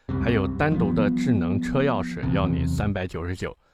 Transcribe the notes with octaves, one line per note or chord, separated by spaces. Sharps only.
C2 F#2 C3
F3 G3 A#3 B3
B1 E2 C3